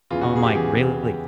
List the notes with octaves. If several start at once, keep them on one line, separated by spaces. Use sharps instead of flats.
E2 C#3 E3 F4
F#4
G#4
G4
E2 C#3 E3 G#4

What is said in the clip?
I'm like, really?